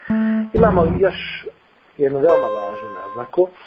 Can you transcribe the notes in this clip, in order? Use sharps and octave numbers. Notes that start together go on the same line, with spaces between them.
A3
G1 C#2 E3 F#3
C5